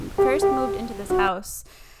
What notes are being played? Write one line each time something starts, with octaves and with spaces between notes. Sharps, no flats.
G4
G4
F#4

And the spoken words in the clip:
first moved into this house,